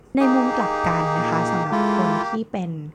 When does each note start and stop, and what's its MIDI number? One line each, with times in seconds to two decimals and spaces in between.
0.20 2.35 58
0.20 1.63 63
0.20 2.35 67
0.20 1.63 68
1.17 1.62 46
1.72 2.18 56
1.72 2.22 64
1.72 2.22 65
1.72 2.22 69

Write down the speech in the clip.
ในมุมกลับกันนะคะสำหรับคนที่เป็น